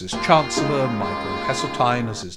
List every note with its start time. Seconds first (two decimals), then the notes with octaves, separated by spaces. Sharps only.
0.12 D#2 F4
0.57 C#3 G#3 D#4
1.01 D#2 F4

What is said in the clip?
his Chancellor, Michael Heseltine as his